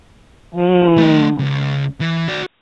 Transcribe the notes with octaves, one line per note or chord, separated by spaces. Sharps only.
A3 D#5
C#2
E3
F#4 D5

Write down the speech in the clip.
mm,